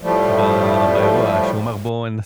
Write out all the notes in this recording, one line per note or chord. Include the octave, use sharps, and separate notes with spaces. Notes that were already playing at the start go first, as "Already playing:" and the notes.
A2 F3 G3 A3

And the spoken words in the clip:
ב- באירוע שהוא אמר בוא